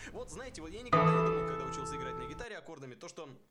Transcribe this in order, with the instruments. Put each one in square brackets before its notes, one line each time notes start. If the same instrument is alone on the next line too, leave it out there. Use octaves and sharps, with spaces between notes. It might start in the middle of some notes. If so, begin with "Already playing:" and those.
[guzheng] E3 [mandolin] A4 D#6